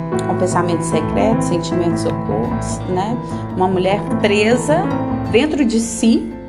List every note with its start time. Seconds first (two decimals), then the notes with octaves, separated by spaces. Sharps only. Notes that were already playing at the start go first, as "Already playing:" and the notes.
Already playing: E3
0.12 A2 F#4
0.32 A2
0.52 E3
0.72 E3
0.92 A2 A3
1.12 A2
1.18 C4
1.32 E3
1.51 E3
1.71 A2 E4
1.92 A2
2.11 E3
2.31 E3
2.51 A2
2.71 A2
2.91 E3
3.11 E3
3.31 A2
3.52 A2
3.71 E3
3.91 E3
4.07 C4
4.11 A2 A3
4.31 A2
4.51 E3 A3
4.71 E3
4.84 C#4
4.91 A2 C4
5.11 A2